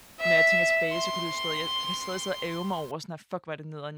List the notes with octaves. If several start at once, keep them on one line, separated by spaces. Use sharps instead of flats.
E5
C6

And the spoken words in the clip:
når jeg tænker tilbage, så kunne det jo stadig, jeg kan stadig sidde og æve mig over, sådan, at fuck, var det nederen.